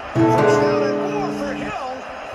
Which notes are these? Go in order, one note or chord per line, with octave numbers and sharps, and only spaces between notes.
B2 E4 A4
D3 G#3 D5